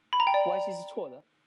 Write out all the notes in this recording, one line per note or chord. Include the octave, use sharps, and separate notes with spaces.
B5
A#5
G5
D5